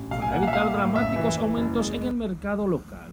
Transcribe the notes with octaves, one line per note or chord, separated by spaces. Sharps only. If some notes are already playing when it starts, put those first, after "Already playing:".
Already playing: A1
B1 F5
G#5
A#3 F#5
F5
E5
A#3 F5
A2
F#1 E5
E3
E3
F#1
G#3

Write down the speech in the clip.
para evitar dramáticos aumentos en el mercado local.